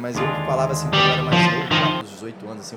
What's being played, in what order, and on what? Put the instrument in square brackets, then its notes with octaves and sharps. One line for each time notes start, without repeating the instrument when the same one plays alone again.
[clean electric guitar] D#2 D3 G#3 D4 F4
[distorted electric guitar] G3
F3
[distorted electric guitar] D#3 [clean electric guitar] F3 C4 F4